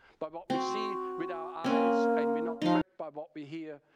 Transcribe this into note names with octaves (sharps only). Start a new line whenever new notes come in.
C4 F#4
A#3 C4 C#4
F3 D#4 F5